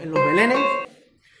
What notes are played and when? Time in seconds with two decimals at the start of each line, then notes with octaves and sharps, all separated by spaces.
0.16 C5
0.54 C5 C#5